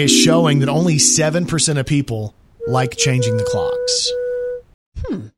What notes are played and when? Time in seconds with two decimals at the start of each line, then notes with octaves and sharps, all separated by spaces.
0.05 B3 C#4 D4 E4 G4
2.61 A#4
2.98 A#4
3.17 B4
4.06 B4